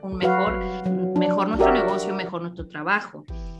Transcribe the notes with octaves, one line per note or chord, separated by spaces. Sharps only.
F#3 F#4 B4 F5
F#3
D4
F#4 G4 A#4 D5 E5